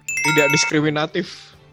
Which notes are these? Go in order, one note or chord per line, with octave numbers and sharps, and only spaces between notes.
E7
C7
A#5 F6 C#7
E7
C#7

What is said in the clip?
Tidak diskriminatif.